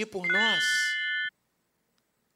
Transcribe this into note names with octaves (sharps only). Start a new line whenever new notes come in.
C7
F#6
A6
F#7
G7